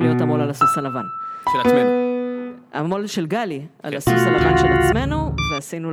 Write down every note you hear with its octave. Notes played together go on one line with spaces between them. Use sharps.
B2
E6
B5
B3
B2 A3 F4 F#4
A1 D2 C#3
D6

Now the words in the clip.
להיות המו"ל על הסוס הלבן. של עצמנו. המו"ל של גלי, על כן. הסוס הלבן של עצמנו, ועשינו